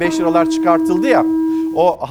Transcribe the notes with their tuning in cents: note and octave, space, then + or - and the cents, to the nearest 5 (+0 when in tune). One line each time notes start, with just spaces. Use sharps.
E4 -45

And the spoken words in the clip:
5 liralar çıkartıldı ya. O